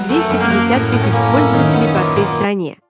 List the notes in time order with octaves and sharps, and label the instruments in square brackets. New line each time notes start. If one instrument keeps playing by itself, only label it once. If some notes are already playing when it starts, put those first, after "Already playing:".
Already playing: [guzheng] F#3 B3
[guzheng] F#2 [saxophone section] A3
[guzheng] F#2
[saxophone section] A#3
[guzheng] F#3
A2
A2
[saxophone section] C#4
[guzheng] A#3
E4
D#3
B3
A#2
A#2